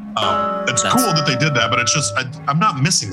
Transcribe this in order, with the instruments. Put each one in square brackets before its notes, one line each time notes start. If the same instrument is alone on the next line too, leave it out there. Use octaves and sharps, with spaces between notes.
[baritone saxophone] F#3 [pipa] G#3 [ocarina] D5 [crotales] E6